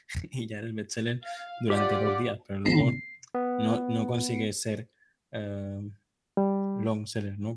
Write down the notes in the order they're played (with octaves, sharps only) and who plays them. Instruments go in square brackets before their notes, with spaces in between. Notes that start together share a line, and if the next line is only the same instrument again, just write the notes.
[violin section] F5
[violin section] F4 D5 F#5 [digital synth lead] G4
[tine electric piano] C7
B3
[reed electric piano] G3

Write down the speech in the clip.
y ya eres bestseller durante dos días, pero luego no, no consigues ser eh, long seller, ¿no?